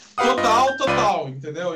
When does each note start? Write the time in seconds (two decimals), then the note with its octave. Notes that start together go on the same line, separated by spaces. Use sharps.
0.18 G4 B4 F5 F#5 D#6
0.37 G2 F4 D#5
0.67 G6
0.87 C#2 F4 B4 D5 D#7